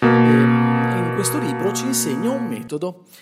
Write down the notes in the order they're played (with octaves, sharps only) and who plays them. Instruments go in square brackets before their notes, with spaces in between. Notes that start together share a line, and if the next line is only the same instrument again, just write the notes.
[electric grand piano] B2 A#3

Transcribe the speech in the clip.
ehm, e in questo libro ci insegna un metodo,